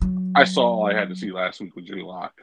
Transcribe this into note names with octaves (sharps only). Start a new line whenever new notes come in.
F#3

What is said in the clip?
I saw all I had to see last week with Drew Lock.